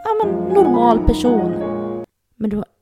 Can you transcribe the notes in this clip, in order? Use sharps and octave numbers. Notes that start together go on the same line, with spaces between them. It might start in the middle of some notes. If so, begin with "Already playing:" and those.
Already playing: F5
F#2 F3 G#3
G#5
A#2 F3 G#3 F#5
G#5
B5
A#5
F#2 D#3 F#3
F2 F3 G#3 F#5
D#5
D#5
A#2 G#3 C#5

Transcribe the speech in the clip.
Ja men normal person. Men du har